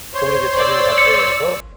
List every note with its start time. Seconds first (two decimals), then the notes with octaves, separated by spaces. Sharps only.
0.14 C5 C#5 C6
0.57 D5 E6
0.98 C#7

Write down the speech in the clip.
그분이 이제 자진 사퇴해서